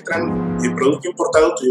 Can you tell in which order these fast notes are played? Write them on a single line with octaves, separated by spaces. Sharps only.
G#2 B3 F3 G#3